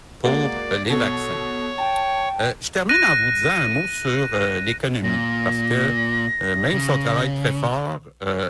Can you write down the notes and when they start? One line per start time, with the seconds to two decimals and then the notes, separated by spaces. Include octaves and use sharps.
0.25 G#3 A#3 F#4 D5
0.90 B2 A4 C#5
1.78 G5 A5
2.89 F#6 A#6 D#7
5.04 A#2 A#6
6.74 C#3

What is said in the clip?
pour euh, les vaccins. Euh, je termine en vous disant un mot sur l'économie, parce que même si on travaille très fort